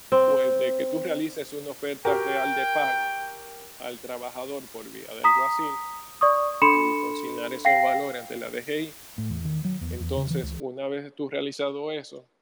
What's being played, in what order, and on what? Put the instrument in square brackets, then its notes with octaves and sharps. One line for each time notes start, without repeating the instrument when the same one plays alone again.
[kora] C4
[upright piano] F#4 G4 A#4 [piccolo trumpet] G5
[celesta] A#5 D#6 B6
D5 C#6 D#6
D4 A4 B5 C6 C#7 E7
F5 G5 A#6 C7
[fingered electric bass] A2
E2
D#3
F#3
E2
E2
C#3
E3
C#2